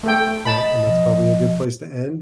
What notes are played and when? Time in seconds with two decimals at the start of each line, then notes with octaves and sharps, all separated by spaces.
0.03 A3 A4 G5
0.45 D#5 A5 B5
0.87 B2 F3